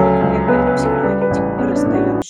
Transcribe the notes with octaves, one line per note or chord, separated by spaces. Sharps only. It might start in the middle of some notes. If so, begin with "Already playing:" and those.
Already playing: D2 C#3 F#3 A4
C#2
B3 B4
B4
C#3
A4
G3 B4
B4
A1
B3 C#4
D4
A2
F#4